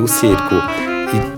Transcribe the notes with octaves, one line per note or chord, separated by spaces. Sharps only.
C#4
D4
C#4
C#4
E4
F4
G4